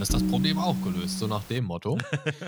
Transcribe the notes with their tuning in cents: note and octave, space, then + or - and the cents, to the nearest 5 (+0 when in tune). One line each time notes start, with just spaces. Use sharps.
F#3 +25 D#4 +0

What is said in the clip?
ist das Problem auch gelöst, so nach dem Motto.